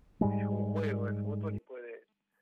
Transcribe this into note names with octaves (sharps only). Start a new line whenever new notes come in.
G#2 G3 G#3